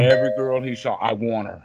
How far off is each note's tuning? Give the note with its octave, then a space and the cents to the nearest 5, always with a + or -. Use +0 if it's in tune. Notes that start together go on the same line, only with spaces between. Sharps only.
C5 +0 D#5 +5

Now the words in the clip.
Every girl he saw, I want her.